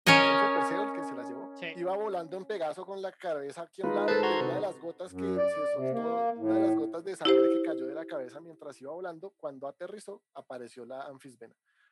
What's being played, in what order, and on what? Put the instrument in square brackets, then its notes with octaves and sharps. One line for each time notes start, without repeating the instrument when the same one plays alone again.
[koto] C#4 A#4 C#5 D#5
[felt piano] G#3 D#4 [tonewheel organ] F4 B4
[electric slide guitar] A4 C5 [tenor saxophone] B4 [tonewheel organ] A5
[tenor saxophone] F#4 [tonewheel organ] A#5 C6 G#6
[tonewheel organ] C3 [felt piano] D#4 B4
[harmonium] F#2
D5
C3
A#3
A2
[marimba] E4 G4 C5